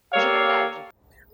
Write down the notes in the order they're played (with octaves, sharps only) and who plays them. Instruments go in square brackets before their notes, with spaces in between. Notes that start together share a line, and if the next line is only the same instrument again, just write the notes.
[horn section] A#3 G4 A4 C#5 D5 F5